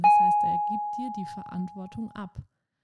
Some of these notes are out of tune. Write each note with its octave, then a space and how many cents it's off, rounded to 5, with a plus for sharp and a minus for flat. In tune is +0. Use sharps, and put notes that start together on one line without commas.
G#5 +5